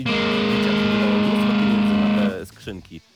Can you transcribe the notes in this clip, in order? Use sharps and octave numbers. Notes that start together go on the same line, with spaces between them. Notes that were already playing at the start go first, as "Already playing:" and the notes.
G#3 A#3